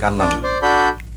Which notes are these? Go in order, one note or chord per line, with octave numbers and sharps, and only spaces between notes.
D4 D5
C5 D5
D4 F#4 A4 D5 B5 G6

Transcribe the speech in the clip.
kanan